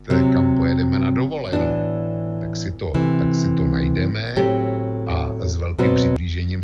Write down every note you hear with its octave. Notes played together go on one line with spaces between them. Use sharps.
C3 F#3 C4
A2 E3 B3 D4 F#4
C3 E3 A3
A2 F#3 A3 C4 G4
B2 F#3 C4 F#4 B4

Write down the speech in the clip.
e, kam pojedeme na dovolenou, tak si to, tak si to najdeme, a s velkým přiblížením